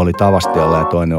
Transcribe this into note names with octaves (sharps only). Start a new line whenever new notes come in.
C5
A#3 C#4 D4 F#4
C5 E5 A5 C#6